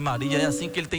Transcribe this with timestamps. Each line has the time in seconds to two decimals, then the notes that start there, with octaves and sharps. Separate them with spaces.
0.10 D4
0.16 C#4
0.22 C#5
0.28 D4
0.34 B4